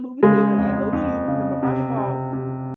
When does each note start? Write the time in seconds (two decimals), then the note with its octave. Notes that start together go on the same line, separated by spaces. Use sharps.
0.23 C#3 G#3
0.58 F2
0.93 F2
1.28 C#3
1.63 C3
1.98 C3
2.33 C3